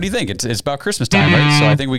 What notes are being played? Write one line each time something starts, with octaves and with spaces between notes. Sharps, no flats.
G3
D3
F3
D3